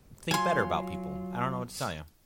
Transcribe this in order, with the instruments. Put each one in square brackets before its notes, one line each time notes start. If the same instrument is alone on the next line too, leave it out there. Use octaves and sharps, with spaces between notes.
[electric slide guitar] F#3 F4 [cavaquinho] G#5 C6